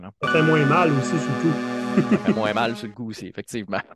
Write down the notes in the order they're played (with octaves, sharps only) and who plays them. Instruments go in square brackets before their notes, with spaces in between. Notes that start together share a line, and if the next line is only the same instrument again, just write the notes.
[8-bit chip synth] B2 [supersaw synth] G#3 [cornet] D5 [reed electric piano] D6 F#6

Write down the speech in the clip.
Là. Ça fait moins mal aussi sur le coup. ça fait moins mal sur le coup aussi, effectivement.